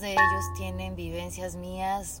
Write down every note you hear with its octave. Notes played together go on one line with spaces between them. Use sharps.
F2 C#6 A6 A#6